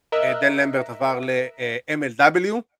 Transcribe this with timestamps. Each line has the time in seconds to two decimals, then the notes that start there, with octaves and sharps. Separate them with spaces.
0.12 A#4 D#5 E5 E6 F#6